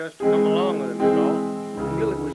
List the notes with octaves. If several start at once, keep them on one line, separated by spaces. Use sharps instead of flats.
E3 G#3 C4 E4 G#4
E3 G#3 C4 E4 G#4
C#2 C#3 E3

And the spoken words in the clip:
us to come along with him, is all. Billy was